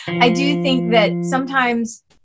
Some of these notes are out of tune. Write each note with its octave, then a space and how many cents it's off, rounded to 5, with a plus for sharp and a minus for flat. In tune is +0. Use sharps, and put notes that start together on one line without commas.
F3 -15